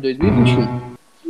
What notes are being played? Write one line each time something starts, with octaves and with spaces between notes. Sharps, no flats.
G2
C3
B2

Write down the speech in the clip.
2021.